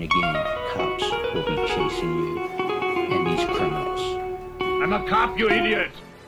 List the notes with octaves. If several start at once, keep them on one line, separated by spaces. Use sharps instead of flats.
C#6
F5
D#5
D#5
B4
F#4
G#4
A#4
B4
B4
A#4
F#4
A#4
G#4
F#4
F4
F#4
F#4
G#4
F#4
F4
F#4
G#4
F4
F#4
G#4
F#4
F#4
F#4
F4